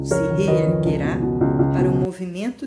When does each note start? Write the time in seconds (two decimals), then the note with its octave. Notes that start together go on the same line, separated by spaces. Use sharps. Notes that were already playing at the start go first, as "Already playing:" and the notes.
Already playing: C#2
0.11 F2 A#4 C#5
0.30 D#3
0.48 D#3 B4 D#5
0.67 F2
0.85 C#2
1.04 B2
1.22 B2
1.41 C#2
1.59 C#2
1.78 B2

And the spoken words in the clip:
se reerguerá para um movimento